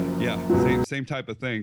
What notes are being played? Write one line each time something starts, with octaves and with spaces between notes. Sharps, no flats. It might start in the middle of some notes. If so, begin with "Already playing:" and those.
Already playing: F#1 F#2 F3
C#2 B2 F#3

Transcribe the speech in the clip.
yeah, same same type of thing.